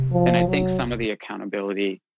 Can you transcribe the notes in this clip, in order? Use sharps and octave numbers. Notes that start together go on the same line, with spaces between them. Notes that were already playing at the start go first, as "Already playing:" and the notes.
Already playing: C3
F3
F#3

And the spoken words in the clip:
then I think some of the accountability